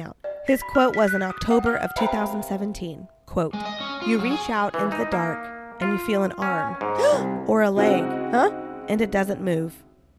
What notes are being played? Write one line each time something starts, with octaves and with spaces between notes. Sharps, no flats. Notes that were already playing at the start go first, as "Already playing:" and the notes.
D5
B6
B5
F6
B6
F#6
D#6
F#5
F6
C3 A#4 B4 F5
G#3
D#5
C#4
F4
F#3
G#4
E3
D#4
A#3
F4
C#4
G#2
C2
C#3 G#3 C4 D#4 E4 F#4